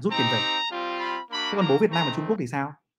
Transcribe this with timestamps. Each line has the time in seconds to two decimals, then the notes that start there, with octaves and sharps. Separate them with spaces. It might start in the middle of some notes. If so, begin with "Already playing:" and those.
0.11 C4 D#4 G4 A#5
0.70 G3 C4 F4
1.00 B5
1.30 A#3 D4 F#4 B5
1.60 A#5
1.90 A3 C4 D#4 A#5